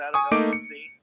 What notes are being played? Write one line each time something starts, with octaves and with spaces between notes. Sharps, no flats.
G#5 C#6 D#6
A3 A#3 D#4 D6 D7
C#7